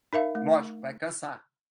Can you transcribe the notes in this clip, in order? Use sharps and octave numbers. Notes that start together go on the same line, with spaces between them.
D#4 A#4 E5 F5
A3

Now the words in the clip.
lógico, vai cansar.